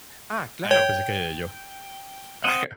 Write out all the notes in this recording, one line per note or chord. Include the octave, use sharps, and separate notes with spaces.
C#5 G5
C4 D#5 F#5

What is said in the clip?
Ah, claro. Ah, pensé que yo.